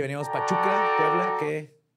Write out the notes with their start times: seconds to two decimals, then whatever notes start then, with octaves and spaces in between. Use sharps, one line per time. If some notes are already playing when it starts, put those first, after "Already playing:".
0.22 F#4 A4 D5 G5 A5 A#5